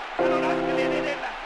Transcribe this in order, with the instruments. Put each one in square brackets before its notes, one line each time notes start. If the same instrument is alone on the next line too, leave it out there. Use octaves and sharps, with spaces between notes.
[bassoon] C3 [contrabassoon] E3 [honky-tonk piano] C4 F4